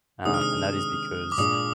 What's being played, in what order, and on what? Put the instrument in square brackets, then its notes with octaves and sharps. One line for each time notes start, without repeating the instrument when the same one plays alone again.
[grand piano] C3 D#3 G#3 D4 [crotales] D#6
[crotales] F6
D#6
D6
[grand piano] A#2 G#3 D4 [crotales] D#6